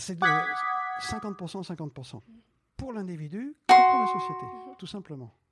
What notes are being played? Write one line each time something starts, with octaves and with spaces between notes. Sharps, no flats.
F#5 D6 D#6 G#6 B6
F#4 C6